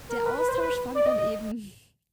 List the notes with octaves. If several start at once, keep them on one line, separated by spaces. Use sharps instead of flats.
A#4
B4
B4
C5
B4
D5
D#5
D#5